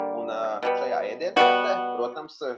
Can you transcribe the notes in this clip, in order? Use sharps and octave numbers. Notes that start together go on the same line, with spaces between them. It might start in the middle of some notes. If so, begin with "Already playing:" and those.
Already playing: D3 G3 A#3
B2 G3 B3
B2 G3 B3 F#4